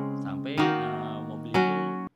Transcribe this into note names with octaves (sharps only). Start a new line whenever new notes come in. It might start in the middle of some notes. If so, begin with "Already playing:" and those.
Already playing: C#3 G#3 C4
D#3 A#3 D#4 F#4
F#3 C#4 F#4